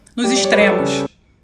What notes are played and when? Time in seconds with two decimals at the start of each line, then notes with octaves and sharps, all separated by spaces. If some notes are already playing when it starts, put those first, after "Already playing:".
0.24 G3 G4
0.36 D5
0.42 G3 C#5
0.53 B4
0.61 G3 A4
0.79 C#3